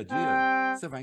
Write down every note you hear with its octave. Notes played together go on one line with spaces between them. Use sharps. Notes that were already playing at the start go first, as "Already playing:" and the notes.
G3 C4 G5